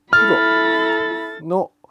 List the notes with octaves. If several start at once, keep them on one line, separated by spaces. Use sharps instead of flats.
E4 A4 B5 F6 A6